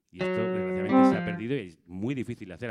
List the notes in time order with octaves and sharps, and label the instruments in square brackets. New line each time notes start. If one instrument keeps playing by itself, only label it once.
[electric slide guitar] F#3
[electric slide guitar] G3 [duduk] C4
[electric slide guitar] F3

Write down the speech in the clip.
Y esto, desgraciadamente, se ha perdido y es muy difícil de hacer.